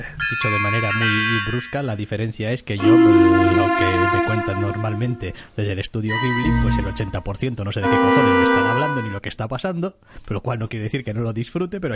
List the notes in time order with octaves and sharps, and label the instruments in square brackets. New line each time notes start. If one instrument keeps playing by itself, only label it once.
[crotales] F6 G#6 A6 D#7 E7
C#6 C7 D7
G#6
F6 G#6 A#6 E7 F7
G6 A#6 B6 D#7 F#7 G7
[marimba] C#4 E4 [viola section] F4
[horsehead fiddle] D#4 B5 [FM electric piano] A#6
[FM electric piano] A#1 B2 A#3 [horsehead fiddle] D#4
[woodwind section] A#3 C4 G4 [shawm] B4